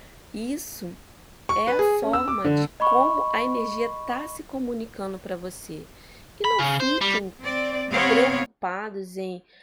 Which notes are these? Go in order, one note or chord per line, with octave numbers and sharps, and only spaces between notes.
C#6
B4
G#4
C#4
E6
D6
D3
D#5 B5 C#6
B5
C#3
C5
G3
C4 D5
C3 B3 C4 C#5 F5